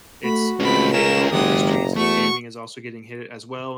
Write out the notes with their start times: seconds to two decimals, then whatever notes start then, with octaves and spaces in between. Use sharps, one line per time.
0.24 A3 F#4 B5
0.60 C#2 A3 C4 C#4 B5
0.94 C#4 F4 G#4 A#4 E7
1.32 F#1 D#3 G#3 G4 F#5 D#6
1.65 A#5
1.96 E2 A3 F#4 C#6